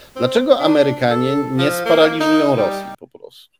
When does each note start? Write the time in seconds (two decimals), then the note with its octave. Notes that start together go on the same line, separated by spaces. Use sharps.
0.16 C4
0.60 D4
1.10 A4
1.58 F3
1.86 A#3
2.20 D#4
2.58 G3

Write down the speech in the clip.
Dlaczego Amerykanie nie sparaliżują Rosji po prostu?